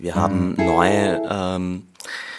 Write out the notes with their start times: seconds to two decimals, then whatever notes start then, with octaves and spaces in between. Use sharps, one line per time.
0.15 G2
0.59 E4 G#4 A4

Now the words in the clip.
Wir haben neue ähm,